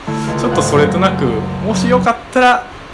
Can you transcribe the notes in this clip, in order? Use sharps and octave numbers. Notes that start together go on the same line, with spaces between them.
D3 A3 E4
C#2 F6
G#1 F5 F#5
F#2 A#6
F#1